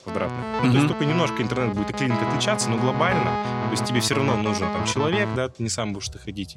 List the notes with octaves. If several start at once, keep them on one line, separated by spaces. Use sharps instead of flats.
A3
B2
A3
A4
B2 B4
B2 G#4
A3
B2 E4
A3
B2
G#3
G#3
G#3
G#3 E4
B2
G#3
B2
G#3
B2
G#3 G#4
G#3
B2
A2
G#3
A2
A2 C#5
G#3 D5
G#3 C#5
G#3 C#5
C#5
A2
B4
A2 A4
A2 G#4